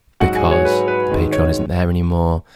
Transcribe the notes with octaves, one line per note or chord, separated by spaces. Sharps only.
G#2 F#3 F#4 F#5
G#4 G#5
C#5
B4
B4
G#2 D#3 G#3
C#5